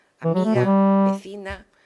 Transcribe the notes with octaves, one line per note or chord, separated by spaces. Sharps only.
E3
F#3
A3
B2
G3